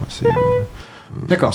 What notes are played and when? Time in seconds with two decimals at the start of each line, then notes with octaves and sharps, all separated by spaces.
0.24 A#4
0.30 A5
0.36 B4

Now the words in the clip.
C'est D'accord.